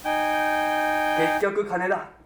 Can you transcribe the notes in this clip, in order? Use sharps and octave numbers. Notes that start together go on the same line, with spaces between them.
D#4 G5 G#5 G6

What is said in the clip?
結局金だ。